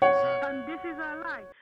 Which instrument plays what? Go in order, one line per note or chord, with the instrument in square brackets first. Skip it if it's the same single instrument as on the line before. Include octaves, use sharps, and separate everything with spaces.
[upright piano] C#5 F#5